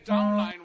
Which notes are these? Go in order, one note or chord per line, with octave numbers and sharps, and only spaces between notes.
G#3